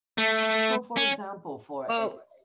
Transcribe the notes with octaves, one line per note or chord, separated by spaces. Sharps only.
A3
C#4